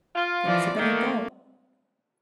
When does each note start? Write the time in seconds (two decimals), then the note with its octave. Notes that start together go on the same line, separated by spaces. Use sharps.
0.15 F4
0.46 E3 F3 D5
0.77 D#3 A3 A#3